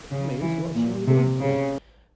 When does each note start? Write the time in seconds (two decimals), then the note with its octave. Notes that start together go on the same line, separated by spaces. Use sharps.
0.11 C#3
0.42 E3
0.75 A#2
1.07 C3
1.39 C#3